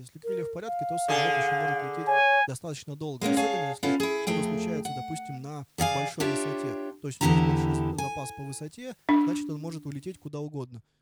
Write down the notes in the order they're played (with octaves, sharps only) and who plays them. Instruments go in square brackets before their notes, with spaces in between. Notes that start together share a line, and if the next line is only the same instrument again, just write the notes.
[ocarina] A#4
F5
[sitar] D3 G#4
[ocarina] C#5 [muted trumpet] G#5
[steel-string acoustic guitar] G#3 A#3 B3 C#4
G#4 C#5 F5 G#5 A5
B3 C#4 E4 F4 A4
E4 G#4
F2 A3 G#4 G5
F#5
G#4 D5 F5 G#5
D4 F4 G4 C#5 E5
E2 A#2 D3 E4 G4 A#5
G#5
[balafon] D4